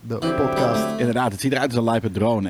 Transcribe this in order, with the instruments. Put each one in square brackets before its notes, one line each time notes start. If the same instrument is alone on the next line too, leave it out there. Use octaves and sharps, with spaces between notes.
[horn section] D3 F#3 C4 E4 G4 [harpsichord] E3
[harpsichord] G3
A3